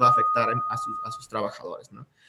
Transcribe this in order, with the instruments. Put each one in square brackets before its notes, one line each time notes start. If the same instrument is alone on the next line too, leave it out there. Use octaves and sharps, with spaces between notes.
[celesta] D#6